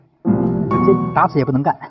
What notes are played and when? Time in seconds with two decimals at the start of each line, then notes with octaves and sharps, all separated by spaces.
0.25 C2 A#2 F3
0.71 E2 B2 F#3 C#6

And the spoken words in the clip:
那你就坚打死也不能干，